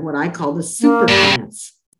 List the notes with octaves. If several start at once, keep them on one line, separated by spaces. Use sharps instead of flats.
A#3
G2 G3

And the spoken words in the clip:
what i call the super plants.